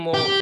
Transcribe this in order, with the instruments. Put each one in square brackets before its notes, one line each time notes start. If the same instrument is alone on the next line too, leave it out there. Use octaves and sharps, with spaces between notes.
[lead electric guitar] G4